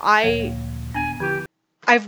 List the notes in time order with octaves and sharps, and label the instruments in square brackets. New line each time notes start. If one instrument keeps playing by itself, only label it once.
[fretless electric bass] D2 A#2 F3 [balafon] A#3 C#5 F5
[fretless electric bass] D#1 [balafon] B3 D4 [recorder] G#5
[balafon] D3 E4 [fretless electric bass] F3 [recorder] G4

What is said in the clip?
I I've